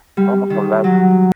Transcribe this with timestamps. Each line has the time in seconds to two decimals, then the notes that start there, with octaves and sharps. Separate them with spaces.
0.17 G3
0.50 D#3
0.84 F#3